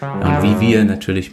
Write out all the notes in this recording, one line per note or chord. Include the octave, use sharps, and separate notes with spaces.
C#3
G2
D3
F#2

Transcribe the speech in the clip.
und wie wir natürlich